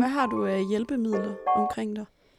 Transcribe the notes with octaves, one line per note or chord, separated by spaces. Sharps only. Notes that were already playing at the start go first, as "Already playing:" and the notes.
A5 C6
G#4
D#4 G4 A4 A#4 C5 D#5
D5 F#5 A5 C#6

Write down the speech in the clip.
Hvad har du af hjælpemidler omkring dig?